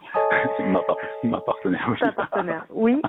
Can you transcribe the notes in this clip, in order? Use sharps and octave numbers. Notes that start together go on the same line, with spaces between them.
A4 C#5 D#5 G#5 A5 D#6